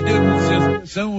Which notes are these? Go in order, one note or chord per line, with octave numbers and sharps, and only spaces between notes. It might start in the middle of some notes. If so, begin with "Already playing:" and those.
Already playing: F#2 C#3 E3 G#4